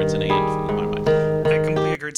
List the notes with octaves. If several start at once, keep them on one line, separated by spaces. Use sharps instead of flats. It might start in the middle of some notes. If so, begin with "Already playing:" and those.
Already playing: G2 D#3
G3 G#4
G#2
D#3
D#3
G4